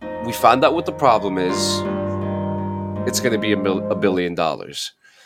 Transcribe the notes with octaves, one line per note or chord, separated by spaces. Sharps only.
F2 D#4
F2
D#3
D#3
G2 F4
G2
D#3
D#3
G#2
G#2
F3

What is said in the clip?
we found out what the problem is. It's going to be a, mil- a billion dollars."